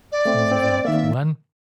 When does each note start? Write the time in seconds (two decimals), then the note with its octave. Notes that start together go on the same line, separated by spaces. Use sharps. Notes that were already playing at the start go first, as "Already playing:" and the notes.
0.12 D5
0.25 A3 C4
0.51 C4
0.85 D#3 A#3 E5